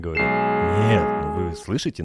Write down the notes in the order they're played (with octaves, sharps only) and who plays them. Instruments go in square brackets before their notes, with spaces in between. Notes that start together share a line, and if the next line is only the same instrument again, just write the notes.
[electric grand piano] B1 C7 E7 [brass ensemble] G#3 G#4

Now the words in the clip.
говорят, нет, ну вы слышите